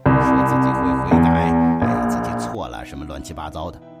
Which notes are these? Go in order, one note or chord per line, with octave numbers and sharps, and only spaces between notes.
C2
E2
A#1